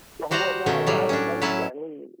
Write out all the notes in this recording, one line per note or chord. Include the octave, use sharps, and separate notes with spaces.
G3 F#4 C5 F#5 A5 A#5
B2 D#3 A3 C#4
A2 F#3 G3
C#4 D4
F#3 C#4 E4 A5